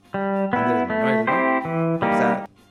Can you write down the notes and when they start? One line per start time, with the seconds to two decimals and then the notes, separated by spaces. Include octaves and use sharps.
0.14 G3
0.53 B3 E4
0.90 A3
1.27 C4 E4 G4 C5
1.65 E3
2.02 G3 A#3 D#4 G4